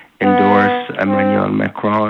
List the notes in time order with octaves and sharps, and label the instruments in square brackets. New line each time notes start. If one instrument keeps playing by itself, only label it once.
[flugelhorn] B3
C4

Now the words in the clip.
endorse Emmanuel Macron.